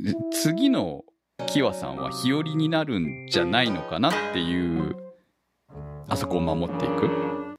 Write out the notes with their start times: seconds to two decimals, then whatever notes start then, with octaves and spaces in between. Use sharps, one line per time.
0.13 E4
1.39 F#3 C#4 D#4 C#5 D5 G#5
1.97 C3 F5 D6 D#6
3.05 C3 C7 D7
3.34 F3
3.66 D#4 G#4 B4 C#5 G5 B5
4.10 G2 G#3 G#4 D#5 B5 G6
4.76 F#3 C5
5.69 D2
6.08 F#1 E2 C#3
6.69 A#2 C#3 E3 D4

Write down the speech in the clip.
次のキワさんは日和になるんじゃないのかなっていう、あそこを守っていく。